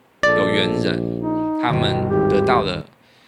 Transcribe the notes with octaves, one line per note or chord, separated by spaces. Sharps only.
A#1 A4 D5
D#4
G1 D#2 B2 D#3
G#1 G4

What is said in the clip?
有缘人，他们得到了